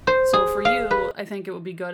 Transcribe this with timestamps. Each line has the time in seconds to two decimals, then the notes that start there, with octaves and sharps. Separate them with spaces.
0.07 C5
0.33 G#4
0.65 F5
0.91 B4